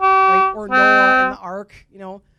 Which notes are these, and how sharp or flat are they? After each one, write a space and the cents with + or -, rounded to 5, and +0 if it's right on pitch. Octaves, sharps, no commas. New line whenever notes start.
G4 -40
C4 -25